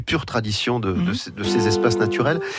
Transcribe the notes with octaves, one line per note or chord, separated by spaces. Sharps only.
G3 B3 F4 A4
G4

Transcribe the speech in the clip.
pure tradition de, de ces, de ces espaces naturels,